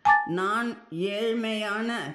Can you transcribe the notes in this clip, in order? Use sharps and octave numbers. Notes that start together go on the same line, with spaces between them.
G#5 A5 D6 A6